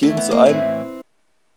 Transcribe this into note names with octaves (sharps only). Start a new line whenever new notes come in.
A2 E3 A3
B3
A#3
A2 E3 C4